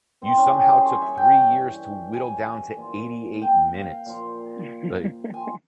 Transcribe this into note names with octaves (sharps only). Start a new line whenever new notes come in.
G2 E3 C4
C#4
G#4
G4
G#4
C5 C#5
E5
G5
G5
G2 E3
G#5
A#2 F3
G5
F5
A#2 F3
G#5
F3